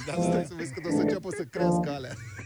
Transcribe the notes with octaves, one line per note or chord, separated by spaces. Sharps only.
E2 C3 F3 G#3
G#1 G#2 E3 A3 D4
D#2 D3 F3